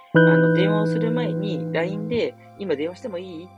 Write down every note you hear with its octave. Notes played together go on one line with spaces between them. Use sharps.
E3 D#4 B4 F#6 G6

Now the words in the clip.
あの、電話をする前に LINE で今電話してもいい？